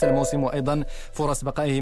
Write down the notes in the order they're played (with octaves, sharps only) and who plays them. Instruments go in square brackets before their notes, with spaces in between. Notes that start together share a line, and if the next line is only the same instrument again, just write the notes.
[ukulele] B4 C5 D5 E5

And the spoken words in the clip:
الموسم وأيضا فرص بقائه